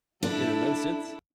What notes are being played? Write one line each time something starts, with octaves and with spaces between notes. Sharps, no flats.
D4 E4 A4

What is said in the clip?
wat in een mens zit.